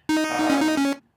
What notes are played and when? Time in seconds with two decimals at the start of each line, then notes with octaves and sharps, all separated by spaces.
0.09 D#4
0.50 C#4
0.61 D#4
0.77 C#4